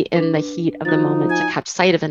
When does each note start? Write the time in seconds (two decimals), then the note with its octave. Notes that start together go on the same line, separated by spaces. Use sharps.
0.14 D4 B4
0.85 F3 D#4 F#4 A6
1.30 G#5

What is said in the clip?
in the heat of the moment to catch sight of it.